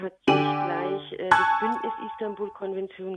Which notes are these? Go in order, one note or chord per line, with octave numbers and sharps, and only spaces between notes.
D3 G4 G#5 D#7 F#7
G#5 A5 C#6 E6 F#6 G#6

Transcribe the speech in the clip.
hat sich gleich äh, das Bündnis Istanbul-Konvention